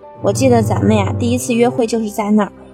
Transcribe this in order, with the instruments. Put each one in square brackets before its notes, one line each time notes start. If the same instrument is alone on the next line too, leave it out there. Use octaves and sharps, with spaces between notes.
[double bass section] G2 A#2
A2 C3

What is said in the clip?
我记得咱们呀第一次约会就是在那儿，